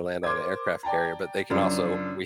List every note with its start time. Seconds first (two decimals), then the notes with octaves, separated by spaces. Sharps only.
0.23 A#4 C5 D6 G#6
0.83 D5 G5 A5 A#5
1.50 F#2 C#3 F3 D4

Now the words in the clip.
land on an aircraft carrier. But they can also, we